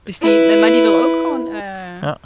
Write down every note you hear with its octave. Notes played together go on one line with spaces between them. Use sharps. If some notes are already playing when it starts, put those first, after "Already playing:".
E4 B4